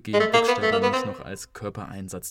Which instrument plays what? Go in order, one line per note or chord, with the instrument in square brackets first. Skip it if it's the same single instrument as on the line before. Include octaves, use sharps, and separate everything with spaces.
[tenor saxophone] G#3
A3
A#3
B3
A3
A#3
B3
C4